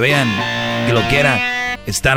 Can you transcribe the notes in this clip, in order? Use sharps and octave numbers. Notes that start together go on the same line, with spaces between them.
F#4 C6
A#2 A5
A#3 F4
B3